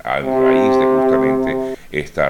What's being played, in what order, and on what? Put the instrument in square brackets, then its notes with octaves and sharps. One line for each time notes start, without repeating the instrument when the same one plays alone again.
[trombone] C3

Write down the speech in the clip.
a raíz de justamente esta